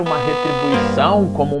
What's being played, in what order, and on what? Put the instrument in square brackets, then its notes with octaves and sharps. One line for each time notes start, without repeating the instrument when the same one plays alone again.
[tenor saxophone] B3
[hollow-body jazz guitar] G2 A#3 C5